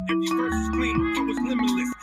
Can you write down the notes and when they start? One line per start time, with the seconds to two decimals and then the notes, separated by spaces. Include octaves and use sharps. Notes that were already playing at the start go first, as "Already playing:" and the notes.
Already playing: F#3
0.09 E4
0.31 E4
0.52 A3
0.73 E4
0.95 E4
1.17 C#4
1.37 B3
1.59 B3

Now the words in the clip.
Every verse is clean. My flow is limitless.